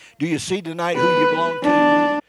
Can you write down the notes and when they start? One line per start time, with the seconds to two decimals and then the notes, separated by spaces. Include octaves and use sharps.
0.96 B4
1.62 D4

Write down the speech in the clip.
Do you see tonight who you belong to?